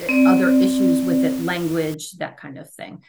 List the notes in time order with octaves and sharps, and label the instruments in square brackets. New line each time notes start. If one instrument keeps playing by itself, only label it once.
[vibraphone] C4 D5